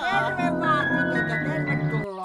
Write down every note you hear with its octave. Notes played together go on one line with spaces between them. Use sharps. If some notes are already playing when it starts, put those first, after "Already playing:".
Already playing: F#6
F#1
F2 F3 B3 D#4
F#1 G#6
G#6
F2 F3 B3 D#4
F#6
D#2 A#6
B6
D3 F#3
D#2 B6